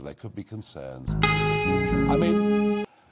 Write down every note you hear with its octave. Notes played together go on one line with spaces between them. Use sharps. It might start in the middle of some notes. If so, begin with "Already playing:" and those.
G#1
G#4
B1 F#2
A1 F#2 C#3
G#3